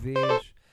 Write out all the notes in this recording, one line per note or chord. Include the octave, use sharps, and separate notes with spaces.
C5
D5
A4 C5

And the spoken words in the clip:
vês?